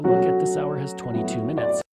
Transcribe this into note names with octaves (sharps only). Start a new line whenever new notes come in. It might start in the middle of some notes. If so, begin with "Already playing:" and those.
B2 F#3 A3 C#4 F#4
A2 F#3 B3
D5